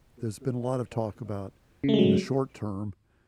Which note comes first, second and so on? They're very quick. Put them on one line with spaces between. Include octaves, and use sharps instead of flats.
C#3 A3 G#3 F#3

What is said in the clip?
there's been a lot of talk about in the short term